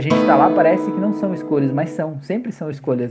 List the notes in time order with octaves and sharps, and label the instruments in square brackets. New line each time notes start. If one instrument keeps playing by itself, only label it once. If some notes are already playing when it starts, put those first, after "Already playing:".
[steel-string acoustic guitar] D#3 A3 B3 D#4 E4 B4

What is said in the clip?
gente está lá, parece que não são escolhas, mas são, sempre são escolhas,